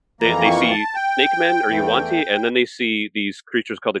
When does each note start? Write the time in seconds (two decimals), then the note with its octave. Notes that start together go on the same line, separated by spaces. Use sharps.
0.21 F2 E3 A#3 A#5
0.45 C#6
0.70 A5
0.95 G5
1.68 E2 E3 A3